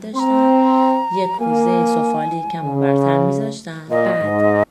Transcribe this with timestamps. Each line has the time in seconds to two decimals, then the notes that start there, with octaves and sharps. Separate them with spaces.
0.15 C4 C6
0.20 A#5
1.40 A#3 G#5
2.65 C#3
3.89 A#2 D#5
4.22 G#2